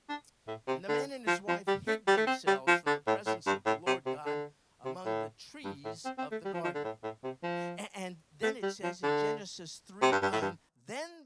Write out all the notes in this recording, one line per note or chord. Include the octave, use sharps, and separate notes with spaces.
D4
A2
C3
D3
F3
F3
G3
A3
G3
A3
C4
G3
F3
D3
A2
A2
G2
A2
C3
C3
D3
C3
A2
G2
A2
C4
C4
A3
G3
F3
F3
D3
A2
A2
C3
F3
A3
G3
F3
D3
C3
G2
G2
A2
G2